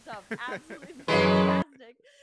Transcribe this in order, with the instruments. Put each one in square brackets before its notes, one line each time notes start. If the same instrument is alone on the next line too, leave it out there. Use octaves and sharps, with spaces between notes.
[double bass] F#2 [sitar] E3 G#3 B4